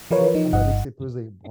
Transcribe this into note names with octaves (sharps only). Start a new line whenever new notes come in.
E3 F3 F4 A#4 B4 C#5
F3 D#4
G1 G2 D#5 F#5